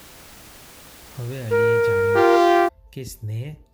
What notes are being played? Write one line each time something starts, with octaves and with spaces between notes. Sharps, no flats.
A#4
F4 G4